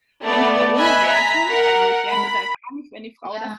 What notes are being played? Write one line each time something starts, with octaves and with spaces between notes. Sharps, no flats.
A3 B3 D5
D#5 E5 G#5 B5 F#6 B6
A#5 B6
A#4 F#5
B5